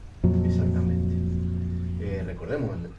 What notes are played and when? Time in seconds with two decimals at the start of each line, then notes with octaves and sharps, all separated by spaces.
0.24 F2 A#2 F#3